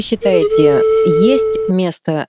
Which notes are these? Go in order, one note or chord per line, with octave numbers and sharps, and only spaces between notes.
A#4
A4
G#4
A4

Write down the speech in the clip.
считаете, есть место